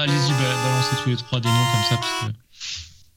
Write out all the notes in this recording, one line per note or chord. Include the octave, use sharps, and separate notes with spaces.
F3 B4
D4 G#4 A5
F4 A#5 C6
E4 F#4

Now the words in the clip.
allez-y, ba- balancez tous les trois des noms comme ça, parce que.